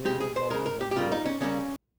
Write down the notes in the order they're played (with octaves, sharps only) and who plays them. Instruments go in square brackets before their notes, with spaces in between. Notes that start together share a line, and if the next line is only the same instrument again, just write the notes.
[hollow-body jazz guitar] C#3 G#3 G4
G#4
C5
C#3 G#3 A#4
A#4
G4
G4
C#3 G3 A#3 F4
D#4
C#4
C#3 G3 A#3 C#4